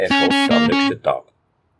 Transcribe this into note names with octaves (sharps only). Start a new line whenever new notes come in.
C#4
C#4
A#3
C#4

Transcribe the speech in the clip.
erschossen am nächsten Tag.